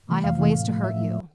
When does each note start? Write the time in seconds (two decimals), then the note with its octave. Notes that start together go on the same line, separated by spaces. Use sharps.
0.09 C3 E3 A3
0.24 F2 F5
0.39 C3 E3 A3
0.54 A2
0.69 F3 A3
0.84 A2 E5
1.00 F3 A3